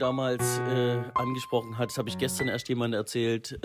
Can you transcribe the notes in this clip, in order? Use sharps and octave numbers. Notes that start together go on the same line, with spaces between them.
C#6
B2
C6
F#2
B6